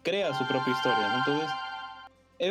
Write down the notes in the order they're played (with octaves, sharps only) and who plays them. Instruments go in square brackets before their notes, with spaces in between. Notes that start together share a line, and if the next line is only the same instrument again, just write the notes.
[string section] G5 A5 C6 F6 G6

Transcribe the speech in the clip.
crea su propia historia. ¿no? Entonces, es